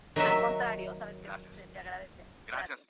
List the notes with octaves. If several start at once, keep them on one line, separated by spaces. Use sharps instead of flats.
D#3 F#3 D#5 E5